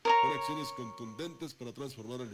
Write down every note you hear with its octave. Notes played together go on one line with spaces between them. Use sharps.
A#4 C#5 A#5